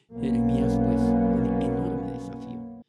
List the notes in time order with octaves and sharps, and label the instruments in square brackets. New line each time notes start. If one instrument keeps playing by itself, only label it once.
[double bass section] B1 F#2 A#3 B3 C#4